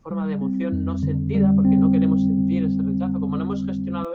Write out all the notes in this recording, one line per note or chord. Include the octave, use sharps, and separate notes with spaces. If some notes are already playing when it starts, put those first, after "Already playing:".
G3
C4
F2
D3
G3
C4